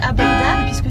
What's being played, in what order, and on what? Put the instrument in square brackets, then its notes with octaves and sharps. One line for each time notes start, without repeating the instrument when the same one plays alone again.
[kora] C#3 F#5 [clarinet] E4 [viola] G#4 [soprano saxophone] G5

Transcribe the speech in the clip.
abordables puisque